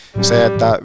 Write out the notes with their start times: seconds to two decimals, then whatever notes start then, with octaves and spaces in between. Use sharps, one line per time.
0.16 A2 F#3 G3 C#4
0.55 A2 E3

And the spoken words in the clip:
Se, että